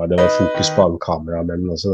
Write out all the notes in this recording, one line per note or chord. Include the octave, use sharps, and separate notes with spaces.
D#4 B4 D#5
D#3